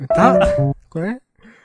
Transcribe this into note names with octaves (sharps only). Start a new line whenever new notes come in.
E5
F#3
D5
C#3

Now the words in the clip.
だ、これ？